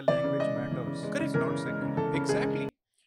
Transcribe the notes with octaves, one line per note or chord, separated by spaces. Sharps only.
E3 D5
C#3
G#3 D#5
C#3
E3
C#3
G#3
C#3
E3 A#4
C#3
G#3
C#3
E3 A4
C#3
G#3 G#4
C#3